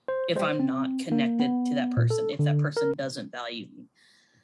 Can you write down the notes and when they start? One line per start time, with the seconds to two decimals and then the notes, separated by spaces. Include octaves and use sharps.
0.08 C5
0.36 C5
0.60 C4
1.12 A#3
1.40 B3
1.97 A#2
2.10 A4
2.39 D3
2.77 A#4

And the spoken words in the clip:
If right. I'm not connected to that person, if that person doesn't value me.